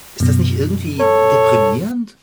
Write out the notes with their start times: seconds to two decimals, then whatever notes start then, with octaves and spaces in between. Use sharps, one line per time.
0.20 F#2 B2
1.00 A4 C#5